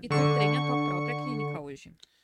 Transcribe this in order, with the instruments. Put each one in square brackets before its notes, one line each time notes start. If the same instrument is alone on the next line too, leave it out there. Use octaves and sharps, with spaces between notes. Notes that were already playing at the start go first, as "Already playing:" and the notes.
[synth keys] D3 C#6 C#7